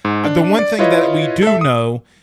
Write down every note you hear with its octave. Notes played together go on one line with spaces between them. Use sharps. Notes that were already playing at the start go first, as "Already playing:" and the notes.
G#2
D4
D5
E4 F4 B4 C#5 D#5
A4 E5
D#6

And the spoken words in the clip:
Uh, the one thing that we do know